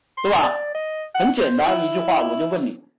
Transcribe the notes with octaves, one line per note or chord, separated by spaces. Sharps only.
C6
D5
D#5
F#5
C5
E4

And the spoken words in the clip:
对吧？很简单一句话，我就问你：